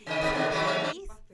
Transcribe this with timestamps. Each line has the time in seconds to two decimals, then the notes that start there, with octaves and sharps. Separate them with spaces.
0.06 C3 D#3 D#5
0.23 G#2 B2 D#3
0.35 B2 D3 E3
0.51 D#3 F#3 G#3
0.64 C3 F#3 C#4
0.80 G#2 D4